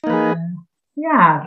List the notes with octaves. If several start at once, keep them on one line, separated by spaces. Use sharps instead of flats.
A#3 D#4 G#4 B4